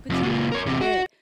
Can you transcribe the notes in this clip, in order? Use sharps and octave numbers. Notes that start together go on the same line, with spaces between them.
F2 C3
C#2 A#2
A#4 C#5
E2 C3
F#4